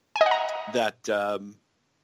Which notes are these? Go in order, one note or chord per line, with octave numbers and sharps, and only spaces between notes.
G#5
D#5
F#5
A#5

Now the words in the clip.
that um,